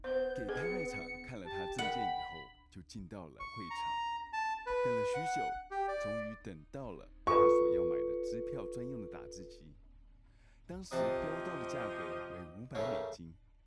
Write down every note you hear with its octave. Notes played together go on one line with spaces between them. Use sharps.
B3 C5 G6
G#4 G#6
C#7
G4 A5
F#5 G5 B5
C#6
A#5
A5
B4
F#5
G4
D5
F4 A4 B4 C#6
C3 F3 G4 D#5 F#5 A5
G2 C#3 A3 C#4 A#4